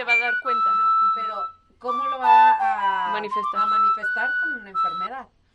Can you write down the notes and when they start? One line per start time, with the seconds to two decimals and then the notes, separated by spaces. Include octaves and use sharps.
0.08 D7
0.27 F#6
0.45 E6
1.88 D6
2.24 A5
2.59 G5
2.77 B5
3.31 C6
3.43 D6
3.55 E6
3.66 E6
4.02 F#6
4.74 E6